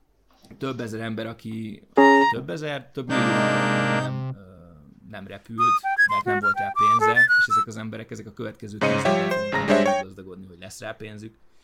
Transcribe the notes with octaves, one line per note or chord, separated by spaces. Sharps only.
C#4 G#4 A#5
C3 G#3 A#3 D4 D#4 G6
D#6
G5
G#6
C6
F#4
F6
G5
D6
A4
A6
F#6
E6
G#2 C#3 C5 D#5 C#7 D#7
F3 G3 G4 C#5 E5
C5
A1 C#3 A#5 A#6
G3 G#3 D4 C5 C#5 E5
C#5 G5